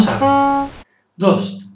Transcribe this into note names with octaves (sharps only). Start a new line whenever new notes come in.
C#4